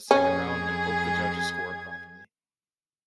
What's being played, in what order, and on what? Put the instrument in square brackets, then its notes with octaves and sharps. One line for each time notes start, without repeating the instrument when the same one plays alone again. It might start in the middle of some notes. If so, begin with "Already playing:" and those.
[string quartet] F2 G#4 [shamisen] C#4 [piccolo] G#6